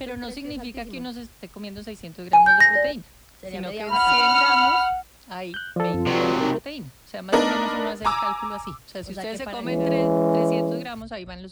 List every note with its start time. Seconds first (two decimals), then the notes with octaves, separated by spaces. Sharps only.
2.33 G#5
2.46 G6
2.61 A#6
2.75 D5
3.92 F#5 B5 F6
5.54 F#6 G6
5.76 F3 A4 D5
5.94 F#2 C4 F4
6.07 C3 F#3 B4 D5
6.40 D#4 A#4
7.32 B3 D4 D#4 A#4
8.05 G#5 A#5 D6 E6
9.64 E3 G#3 C#4